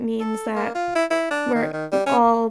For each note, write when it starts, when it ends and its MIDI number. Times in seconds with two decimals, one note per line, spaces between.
0.20 0.48 69
0.56 0.72 58
0.75 0.91 65
0.95 1.05 64
1.11 1.30 64
1.31 1.54 62
1.55 1.70 51
1.73 1.86 51
1.92 2.06 55
2.06 2.16 61